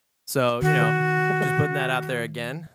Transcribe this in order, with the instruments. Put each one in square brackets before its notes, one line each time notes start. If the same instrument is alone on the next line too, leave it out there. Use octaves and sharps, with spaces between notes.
[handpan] D#3 [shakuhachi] F#4